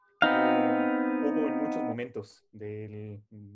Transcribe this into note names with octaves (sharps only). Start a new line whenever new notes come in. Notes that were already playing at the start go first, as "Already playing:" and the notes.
B3 C4 D#4 F5